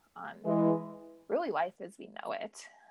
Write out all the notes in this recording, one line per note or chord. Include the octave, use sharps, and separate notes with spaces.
E3 G#3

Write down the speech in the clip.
on really life as we know it.